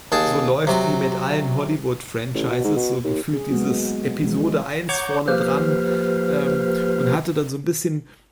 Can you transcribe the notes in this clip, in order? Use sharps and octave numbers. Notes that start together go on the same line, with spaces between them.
D#2 G#4 A5
C3 F#3
A1
B2
G#2
B2
D#2
G#4
F#3 G#3 A#3 B3 F#4
E3 F3 G#3
C#5 F#5 A#5 C#6 D6 G6
F3 A#3 G4 B4 C5 F6